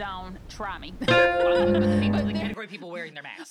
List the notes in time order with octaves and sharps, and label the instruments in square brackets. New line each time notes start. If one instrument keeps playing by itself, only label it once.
[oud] F4 C5
[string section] C#2 G2